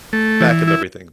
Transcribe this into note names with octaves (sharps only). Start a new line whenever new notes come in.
A3
E3
E4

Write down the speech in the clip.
back up everything.